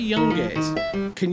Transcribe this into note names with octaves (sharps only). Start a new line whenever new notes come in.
D#3
F3
D#3
E5
G3